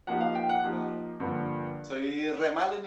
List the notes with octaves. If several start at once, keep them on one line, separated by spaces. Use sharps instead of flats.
F3 A#3 D#4 G4 F#5
F5
G5
F#5
F3 A#3 D#4 G4
G2 D3 F3 A#3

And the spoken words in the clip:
Claro. Soy re malo en